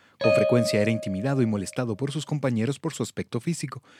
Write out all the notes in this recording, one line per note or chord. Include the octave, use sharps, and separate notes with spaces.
C#5 D#5